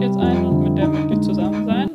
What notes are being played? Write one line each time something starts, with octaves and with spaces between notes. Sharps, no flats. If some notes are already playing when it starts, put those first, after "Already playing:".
Already playing: C3 G3
F2
D3
D#4
G#3
D#4
G3